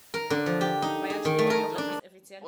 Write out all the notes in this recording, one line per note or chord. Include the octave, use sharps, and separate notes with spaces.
A#4
D3
F3
G4
D#4
G#4
D#3
A3
A#4
D4